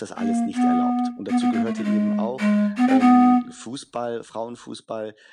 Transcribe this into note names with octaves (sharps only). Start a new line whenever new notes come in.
A#3
B3
B3
B3
A#3
A3
A3
G#3
G#3
B3
C4
B3